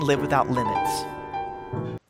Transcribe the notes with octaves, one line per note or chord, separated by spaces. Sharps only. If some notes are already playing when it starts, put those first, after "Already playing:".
Already playing: B5
D2 D3
B5
A5
G5
A5
G5
B1 A2 E3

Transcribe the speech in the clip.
live without limits.